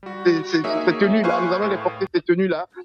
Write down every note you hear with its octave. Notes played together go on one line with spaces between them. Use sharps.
G3 F#4
F#4
F#3 A#3 D#4 G#4 C#5 E5
B4 C5 E5 F5 G#5 C#6
A2